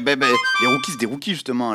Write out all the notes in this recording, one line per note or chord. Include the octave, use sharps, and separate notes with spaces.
D#6
C6
G6
D6